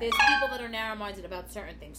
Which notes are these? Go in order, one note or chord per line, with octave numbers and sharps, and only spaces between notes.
C#6
G#5
G6